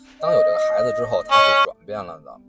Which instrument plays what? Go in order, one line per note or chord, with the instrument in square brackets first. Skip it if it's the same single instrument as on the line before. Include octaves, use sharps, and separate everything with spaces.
[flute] D#5
[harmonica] C#4